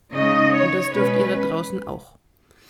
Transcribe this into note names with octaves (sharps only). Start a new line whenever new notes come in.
C#3 G#3 D#4 D#5
C#5
B2 G#3 C#4 B4